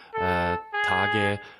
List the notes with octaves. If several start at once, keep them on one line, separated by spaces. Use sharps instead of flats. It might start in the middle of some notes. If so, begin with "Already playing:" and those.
A4
G#4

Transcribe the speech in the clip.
äh, Tage